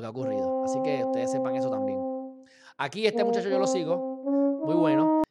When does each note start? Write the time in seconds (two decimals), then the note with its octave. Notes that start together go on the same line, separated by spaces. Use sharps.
0.21 C4
3.14 A#3
3.50 C4
3.88 C4
4.25 C#4
4.61 D#4